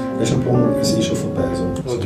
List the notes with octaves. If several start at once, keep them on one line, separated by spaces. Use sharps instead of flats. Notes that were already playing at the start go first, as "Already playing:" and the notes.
Already playing: A#2 C4
G3 A#3
F2
D3 F#3 A3
D4
C3 C#4
E3 G#3 B3
F#2
D#3 G#3 B3
C3 C4
F3 A3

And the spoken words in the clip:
Flash and Bone ist eh schon vorbei. So, so Okay.